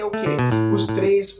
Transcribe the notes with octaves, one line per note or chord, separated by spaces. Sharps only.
A3
D3
B2
A2
A2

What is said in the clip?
é o que? Os três